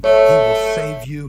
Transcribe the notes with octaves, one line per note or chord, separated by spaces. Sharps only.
A3 C#5